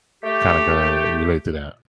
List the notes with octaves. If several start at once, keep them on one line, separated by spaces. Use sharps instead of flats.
A3 G4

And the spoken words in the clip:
Kind of relate to that.